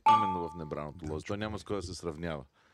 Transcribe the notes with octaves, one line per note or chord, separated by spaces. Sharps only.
A5 D6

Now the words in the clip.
именно в небраното лозе. Той няма с кой да се сравнява.